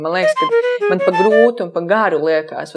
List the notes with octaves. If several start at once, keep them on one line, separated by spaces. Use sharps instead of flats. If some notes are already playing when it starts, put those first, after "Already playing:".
D#5
C6
A#4
B4
G#4
C#5
A5
D5